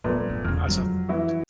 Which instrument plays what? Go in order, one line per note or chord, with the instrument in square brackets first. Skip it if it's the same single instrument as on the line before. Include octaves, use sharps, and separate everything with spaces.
[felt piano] A#2 A3 B3 [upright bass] F3 G3
[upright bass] G2
[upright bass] E2 C#3 [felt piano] F6
[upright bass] F2 F3 [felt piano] F#3
[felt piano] E3 E4 F#4